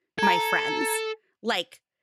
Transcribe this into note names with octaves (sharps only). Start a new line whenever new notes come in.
A4 A#5 G#6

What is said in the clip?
my friends. Like,